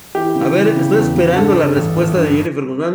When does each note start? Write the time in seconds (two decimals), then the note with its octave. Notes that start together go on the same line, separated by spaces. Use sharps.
0.15 E3 G4
0.35 C#3
0.55 E3
0.76 C#3
0.96 E2
1.15 C#3
1.36 G2 A4
1.56 G2
1.76 A1
1.96 A1
2.16 G2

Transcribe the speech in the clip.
A ver, estoy esperando la respuesta de Jennifer Guzmán.